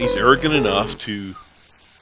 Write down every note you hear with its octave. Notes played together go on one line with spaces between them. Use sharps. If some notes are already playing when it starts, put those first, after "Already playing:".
F1 B4 C5
G#4 A4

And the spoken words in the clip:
he's arrogant enough to